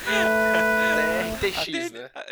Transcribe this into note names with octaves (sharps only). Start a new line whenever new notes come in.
A3 B4